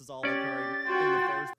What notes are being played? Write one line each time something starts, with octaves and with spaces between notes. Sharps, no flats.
C#4 G4 D5 A6
F4 F#4 G5 C6